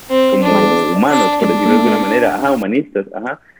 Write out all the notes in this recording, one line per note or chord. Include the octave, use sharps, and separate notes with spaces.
C4
D4
D4
D4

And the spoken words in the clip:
como humanos, por decirlo de alguna manera, ajá, humanistas, ajá,